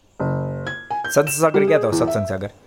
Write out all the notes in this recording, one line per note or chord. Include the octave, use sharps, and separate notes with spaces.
F#1
G#6
G#5
G6
E7
G3
G#4
E2
E5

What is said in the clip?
સંત કહેતો, સત્સંગ સાગર,